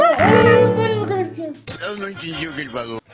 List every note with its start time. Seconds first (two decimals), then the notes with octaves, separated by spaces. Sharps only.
0.19 G2 A#2 F#3 A3 D4 A4
0.42 A2